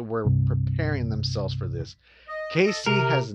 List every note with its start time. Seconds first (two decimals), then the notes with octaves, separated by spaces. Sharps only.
0.25 C2 G2 C3
2.29 D#5
2.65 A4 D#5
2.86 C3 A#4